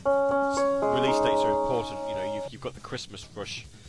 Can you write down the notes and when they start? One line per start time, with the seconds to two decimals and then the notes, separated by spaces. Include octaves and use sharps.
0.05 C#4
0.31 C#4
0.57 C#5
0.82 G#3
1.08 D#4